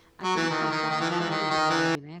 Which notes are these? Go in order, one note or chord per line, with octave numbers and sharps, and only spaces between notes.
F#3
E3
D#3
D#3
D#3
E3
F3
E3
D#3
D#3
E3